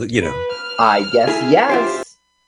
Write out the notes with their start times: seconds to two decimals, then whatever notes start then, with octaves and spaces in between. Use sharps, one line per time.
0.22 B4
0.52 F6
1.27 E4 G#4
1.69 F4 G4 C5 E5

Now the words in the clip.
the, you know I guess yes.